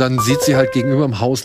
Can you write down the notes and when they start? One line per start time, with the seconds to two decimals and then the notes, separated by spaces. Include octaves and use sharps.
0.18 D6
0.30 B4
0.42 C5
0.54 C5